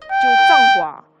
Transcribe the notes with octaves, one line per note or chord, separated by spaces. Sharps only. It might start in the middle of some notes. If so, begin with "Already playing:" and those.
G5